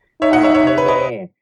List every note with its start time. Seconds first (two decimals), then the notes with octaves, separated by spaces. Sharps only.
0.21 D#4 C#5 E5
0.33 D#5 F#5
0.43 C#5 E5
0.55 C#5 E5
0.67 C#5
0.78 B4
0.88 B4 D#5